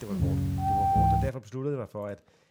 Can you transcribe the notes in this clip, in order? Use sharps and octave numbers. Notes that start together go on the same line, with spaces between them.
D1 F#2 C#3
G5
C#2 G#2 E3